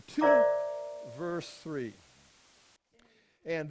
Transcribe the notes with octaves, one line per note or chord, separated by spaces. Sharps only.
A#4 C5 D5 E5 A#5 D6